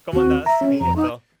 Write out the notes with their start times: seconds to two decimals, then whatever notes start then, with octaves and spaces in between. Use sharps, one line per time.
0.13 D#2 C4 F#4
0.46 E5 A#5
0.61 C#4
0.81 F2 A#5
0.96 D#4